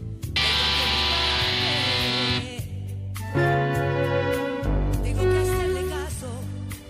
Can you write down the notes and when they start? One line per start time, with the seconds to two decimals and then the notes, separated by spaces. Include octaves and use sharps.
0.37 B2 G4
3.35 C#3 C#4 F4 B4 A6
4.66 G1
5.19 F#4